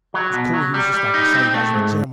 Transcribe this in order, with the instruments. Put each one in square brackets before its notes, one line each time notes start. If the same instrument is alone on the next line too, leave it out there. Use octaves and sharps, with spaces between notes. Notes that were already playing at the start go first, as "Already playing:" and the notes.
[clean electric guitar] F#3
B2
F#3
G3
G3
D#4
C4
A3
G#2